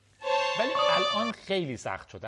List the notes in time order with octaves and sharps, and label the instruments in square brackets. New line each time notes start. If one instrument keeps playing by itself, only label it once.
[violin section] C5 C#5 A5
[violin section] D5 [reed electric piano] C#6 D#6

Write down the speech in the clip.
ولی الان خیلی سخت شده.